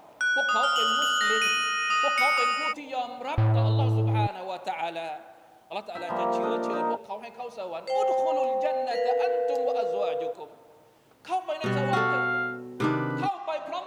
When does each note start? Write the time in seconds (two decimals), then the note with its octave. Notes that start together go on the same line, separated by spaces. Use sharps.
0.21 F#6
0.49 D#6
0.63 F6
0.76 F#7
1.02 F#7
1.21 A#6
1.42 D#7
1.90 D#6
2.18 C#7
2.38 D#6
3.38 A2
5.95 E5 G5 A#5
6.09 F3 G3 A#3
6.42 D4 A#4 D#5 D6
6.73 D#4
7.87 C5 G5
8.91 A#4 B4 F5
11.64 B2 G3 F#4
11.93 F#4 A4 F5
12.80 C3 D#3 D4 B4